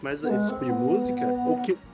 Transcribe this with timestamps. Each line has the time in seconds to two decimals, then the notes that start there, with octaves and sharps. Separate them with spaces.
0.22 B3
0.30 G#3
0.49 C4
0.69 B3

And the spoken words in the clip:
mas esse tipo de música, o que